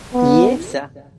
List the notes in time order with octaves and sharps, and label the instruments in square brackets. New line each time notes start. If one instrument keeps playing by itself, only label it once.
[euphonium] B3